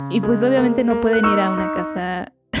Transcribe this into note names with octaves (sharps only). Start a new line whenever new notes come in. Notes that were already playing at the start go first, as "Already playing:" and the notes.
Already playing: C#3
G#3
A#3
A#3
F#6
D#4 C#6 E6
D#4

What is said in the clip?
Y pues obviamente no pueden ir a una casa